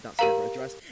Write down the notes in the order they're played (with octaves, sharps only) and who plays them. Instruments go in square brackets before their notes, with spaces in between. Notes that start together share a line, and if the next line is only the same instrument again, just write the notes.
[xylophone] G4 A#4 F5 A#5